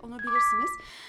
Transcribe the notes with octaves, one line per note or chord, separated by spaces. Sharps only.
G#6
D6
B6